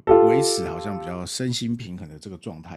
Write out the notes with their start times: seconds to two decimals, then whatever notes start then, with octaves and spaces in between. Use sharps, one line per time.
0.07 F4 G4 A4